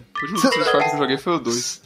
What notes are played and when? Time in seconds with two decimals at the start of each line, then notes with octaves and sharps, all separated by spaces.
0.15 D6 A6 B6
0.35 C#6 D6
0.51 A#4 B4 B5 A#6 C7 F#7
0.65 A4 B4 F#5 D#6 G#6 G7
0.80 E5 F#5 G5 A5 C7 D#7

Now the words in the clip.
O último Cê- Street Fighter que eu joguei foi o 2.